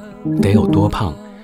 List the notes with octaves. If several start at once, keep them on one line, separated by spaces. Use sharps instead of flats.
D#3
G3
G3
D#3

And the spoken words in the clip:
得有多胖？